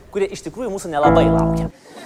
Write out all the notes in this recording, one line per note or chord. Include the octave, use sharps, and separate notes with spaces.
A1 E3 E4 F5